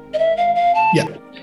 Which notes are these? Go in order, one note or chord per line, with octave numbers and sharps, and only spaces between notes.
D#5
E5
F5
F5
A5